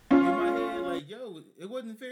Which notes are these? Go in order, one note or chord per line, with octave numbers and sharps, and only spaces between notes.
C#4 F4